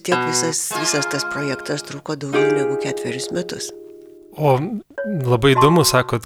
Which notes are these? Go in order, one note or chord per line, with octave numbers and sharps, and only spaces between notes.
B2
G#3 A#3 F4
D#4 F4 G4 G#4 D6
C#5
F#4 D#5 A5 C6 C#6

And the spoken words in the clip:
tiek visas, visas tas projektas truko daugiau negu ketverius metus. O labai įdomu, sakot,